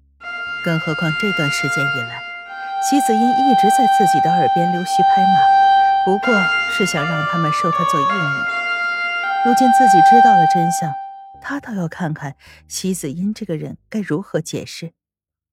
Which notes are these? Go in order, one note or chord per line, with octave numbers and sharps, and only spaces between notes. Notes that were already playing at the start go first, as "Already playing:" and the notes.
F5
G5
G5
F5
D5
C#5
F5
F5
G5